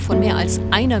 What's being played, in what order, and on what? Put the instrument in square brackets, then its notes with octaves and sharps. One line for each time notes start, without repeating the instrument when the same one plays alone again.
[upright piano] F#3 A3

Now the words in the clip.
von mehr als einer